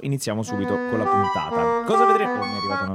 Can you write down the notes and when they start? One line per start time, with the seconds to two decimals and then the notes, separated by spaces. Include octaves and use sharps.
0.47 B3
0.62 B3
1.05 G4
1.24 B5
1.51 A#3
1.93 G4
2.24 B3
2.42 C#6
2.70 C#4